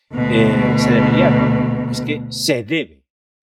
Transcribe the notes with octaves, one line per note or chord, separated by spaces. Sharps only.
D2 B2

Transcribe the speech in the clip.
eh, se debería, no, es que se debe,